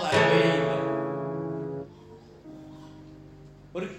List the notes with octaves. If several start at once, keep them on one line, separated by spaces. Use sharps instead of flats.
C#3 E3 A3